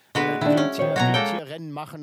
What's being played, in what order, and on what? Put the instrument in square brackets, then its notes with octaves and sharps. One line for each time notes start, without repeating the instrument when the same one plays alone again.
[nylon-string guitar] D3 B3 [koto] G#3 F#4 B4
[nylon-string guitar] D#3 D4 [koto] E4
[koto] C#4
[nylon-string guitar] D#3 C5 C#5
[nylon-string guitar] B2 F#3 [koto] F#4 C#5 A#5
[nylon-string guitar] G#3 C#5 [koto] A#3 A4 G5